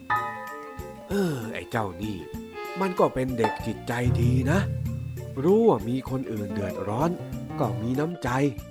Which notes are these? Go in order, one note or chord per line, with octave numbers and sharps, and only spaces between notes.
G#5 B5 D#6 A6 A#6
F4 G#4
A5
F2 B2 D3 D#3
A3
D#5
B4
D3
F#4
C3
D#3
B2
F2
F#4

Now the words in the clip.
เออ ไอ้เจ้านี่มันก็เป็นเด็กจิตใจดีนะรู้ว่ามีคนอื่นเดือดร้อนก็มีน้ำใจ